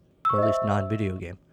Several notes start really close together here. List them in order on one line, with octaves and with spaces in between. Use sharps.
E6 C#6 C5 D#5 E5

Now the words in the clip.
or at least non-video game.